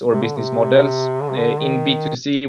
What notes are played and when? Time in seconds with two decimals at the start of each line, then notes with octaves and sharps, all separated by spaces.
0.11 C3
0.24 D3
0.37 C3
1.22 D3
1.30 C3
1.38 D3
1.59 D#3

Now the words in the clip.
or business models. In B2C,